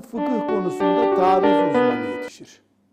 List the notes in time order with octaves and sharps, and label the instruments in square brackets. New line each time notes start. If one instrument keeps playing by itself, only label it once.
[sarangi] D4
[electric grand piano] F#4
[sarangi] D4 [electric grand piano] G4
[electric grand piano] G4
F#4
G4
[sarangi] D4 [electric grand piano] A#4
[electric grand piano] B4
[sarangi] B3 [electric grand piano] B4
[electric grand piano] B4